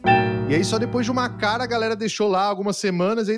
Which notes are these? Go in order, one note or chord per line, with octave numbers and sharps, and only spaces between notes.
B1 A2 A#4 G5 A6 E7